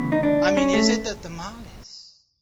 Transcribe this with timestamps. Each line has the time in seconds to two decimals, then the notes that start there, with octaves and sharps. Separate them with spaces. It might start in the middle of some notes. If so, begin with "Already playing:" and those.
Already playing: D2 C#3 E3 B3
0.12 D#4
0.23 D4
0.57 C#4
0.74 A3